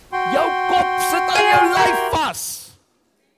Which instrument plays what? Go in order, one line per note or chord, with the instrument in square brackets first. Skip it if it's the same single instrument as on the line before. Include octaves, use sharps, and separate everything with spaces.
[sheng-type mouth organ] F#4 G5 C6
[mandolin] G#4 G#5
E4 G4 A#4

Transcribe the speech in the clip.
jou kop sit aan jou lyf vas.